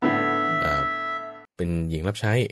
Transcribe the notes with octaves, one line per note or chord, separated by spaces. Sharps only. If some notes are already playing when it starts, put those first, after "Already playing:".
A2 D3 B3 E5